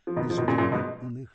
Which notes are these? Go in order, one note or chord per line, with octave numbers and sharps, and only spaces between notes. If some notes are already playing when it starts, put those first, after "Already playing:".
F3
B2 D#3
F3
B2 D#3
A#2 C#3
F#2 A#2
G#2 B2